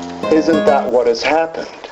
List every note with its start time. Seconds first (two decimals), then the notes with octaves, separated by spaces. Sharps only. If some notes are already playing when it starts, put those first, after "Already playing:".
Already playing: F2
0.23 G#3 C5
0.53 G#3 C#5
0.67 C#5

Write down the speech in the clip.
isn't that what has happened?